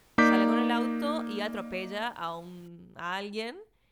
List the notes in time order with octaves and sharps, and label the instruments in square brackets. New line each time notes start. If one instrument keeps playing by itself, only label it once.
[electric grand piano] A#3 D#4 D5 D6 G6 B6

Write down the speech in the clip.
sale con el auto y atropella a, un, a alguien